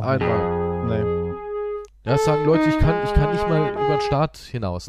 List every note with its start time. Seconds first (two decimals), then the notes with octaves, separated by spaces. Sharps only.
0.21 F2 G#4
2.09 A4
2.52 D#4
2.86 G#3
3.78 G#4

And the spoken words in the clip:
nicht. einmal. Nee. Ja, es sagen Leute, ich kann, ich kann nicht mal über den Start hinaus.